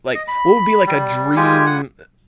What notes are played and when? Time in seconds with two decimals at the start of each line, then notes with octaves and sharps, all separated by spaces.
0.15 D#5
0.28 B5
0.87 G3
1.36 G#3 F4 G4 G#5
1.66 F#5